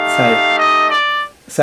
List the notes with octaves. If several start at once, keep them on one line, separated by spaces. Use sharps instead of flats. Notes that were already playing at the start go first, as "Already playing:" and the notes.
Already playing: A3 D#4 G4 F5
D#5
D5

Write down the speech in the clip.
så här, så